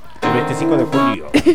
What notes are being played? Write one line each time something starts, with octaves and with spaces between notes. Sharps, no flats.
D3 D#3 C4
E4
C#4 E4 C#5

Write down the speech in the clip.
El 25 de julio.